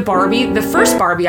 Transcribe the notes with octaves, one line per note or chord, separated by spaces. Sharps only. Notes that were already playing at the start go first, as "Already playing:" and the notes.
G3 A#3 C#4
B3 E4 A4 C5 E5